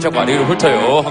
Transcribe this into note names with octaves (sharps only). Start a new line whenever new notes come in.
B2
G3 F4
G#2
A3 G#4
A#2